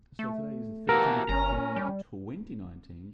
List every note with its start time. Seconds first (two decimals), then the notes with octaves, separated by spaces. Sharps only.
0.19 A3
0.89 C3 E3 A#3 F#4 A4 A#4
1.29 G1 C#4 A#5
1.76 G3